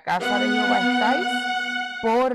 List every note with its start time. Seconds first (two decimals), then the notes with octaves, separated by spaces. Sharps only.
0.20 B3 F#5
1.20 F#5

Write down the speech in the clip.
casa de Jehová estáis por